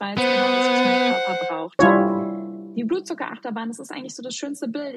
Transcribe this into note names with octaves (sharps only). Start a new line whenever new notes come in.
B3 C5 F#5
G3 E4 F4 C#5